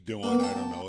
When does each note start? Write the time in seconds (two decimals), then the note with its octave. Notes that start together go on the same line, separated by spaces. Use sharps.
0.23 A#3 B3
0.40 G5 A5